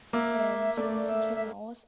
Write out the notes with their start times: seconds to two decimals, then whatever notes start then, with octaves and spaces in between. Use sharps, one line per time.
0.13 A#3 E5
0.77 A3 D5
1.09 E5
1.36 E5